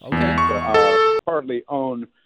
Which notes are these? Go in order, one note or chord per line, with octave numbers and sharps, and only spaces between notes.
E2
C#6
A4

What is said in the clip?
He Okay. used to uh, partly own